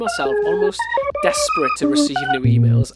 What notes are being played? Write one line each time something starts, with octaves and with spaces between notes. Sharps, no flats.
F5
G#4
A#5
C#5
D5
D#6
D4
F#5
A#2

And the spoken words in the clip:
myself almost desperate to receive new emails